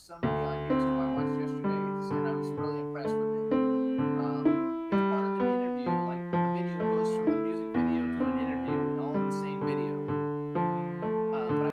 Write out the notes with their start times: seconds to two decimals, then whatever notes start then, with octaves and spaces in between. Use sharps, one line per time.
0.23 D2
0.70 C4
1.17 D3
1.64 G3
2.11 D3
2.57 D3
3.05 A3
3.51 C4
3.98 D3
4.45 E4
4.92 G3
5.40 B3
5.86 F3
6.33 F3
6.80 A3
7.27 E4
7.74 E2
8.20 C4
8.68 D3
9.14 G3
9.61 D3
10.08 D3
10.55 F3
11.02 A3
11.49 D3